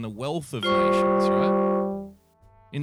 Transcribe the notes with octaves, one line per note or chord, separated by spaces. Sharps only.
G3 F4 C5 C#6